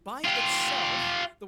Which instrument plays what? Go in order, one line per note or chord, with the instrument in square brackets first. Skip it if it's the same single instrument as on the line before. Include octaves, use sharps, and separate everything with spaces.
[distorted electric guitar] F4 G4